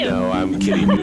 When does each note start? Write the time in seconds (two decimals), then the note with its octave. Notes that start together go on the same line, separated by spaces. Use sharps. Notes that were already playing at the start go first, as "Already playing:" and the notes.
Already playing: B3
0.10 F#3
0.34 D4
0.58 G3
0.81 G3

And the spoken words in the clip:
No, I'm kidding you.